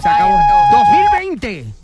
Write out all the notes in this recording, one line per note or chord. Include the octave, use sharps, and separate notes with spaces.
G#5